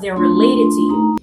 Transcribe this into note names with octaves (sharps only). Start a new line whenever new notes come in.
A3 D4 F4 C6
A3 D#4 A#5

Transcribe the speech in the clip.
they're related to you,